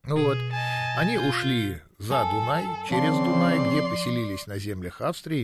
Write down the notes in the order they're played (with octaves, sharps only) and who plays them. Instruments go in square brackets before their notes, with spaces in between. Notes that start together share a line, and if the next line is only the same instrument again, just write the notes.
[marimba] B2 [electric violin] G#4
[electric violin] D#5 A5 [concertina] G#5
[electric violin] F4 G6
[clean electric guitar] F#2 G#5 [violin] A4
[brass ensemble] C#3 C4 [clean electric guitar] F3 F5 A5 [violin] D5 C6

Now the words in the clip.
Вот. Они ушли за Дунай, через Дунай, где поселились на землях Австрии.